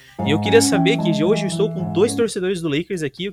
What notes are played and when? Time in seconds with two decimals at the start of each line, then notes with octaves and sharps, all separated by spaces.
0.19 G#2 F5
0.45 C#4 F#5
0.71 E3 G5
0.98 G#3 A5
1.26 E3
1.52 E3
1.79 G#2
2.05 C#4